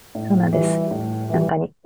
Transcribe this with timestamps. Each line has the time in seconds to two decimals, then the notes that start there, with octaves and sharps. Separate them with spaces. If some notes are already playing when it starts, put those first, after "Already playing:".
0.15 A2
0.53 E3 G3
0.91 A2
1.29 E3 G3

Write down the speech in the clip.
そうなんです。なんかに